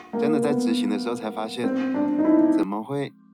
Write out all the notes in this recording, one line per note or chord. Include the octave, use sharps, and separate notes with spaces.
A#3
B3
C4
D4
D#4
E4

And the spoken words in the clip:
真的在执行的时候才发现，怎么会